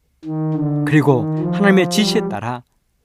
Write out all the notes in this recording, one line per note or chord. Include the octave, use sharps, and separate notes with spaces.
D#3
D3
D#3
F3
G3